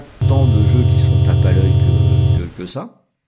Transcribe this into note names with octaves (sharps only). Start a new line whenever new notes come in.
F2 G#2 C3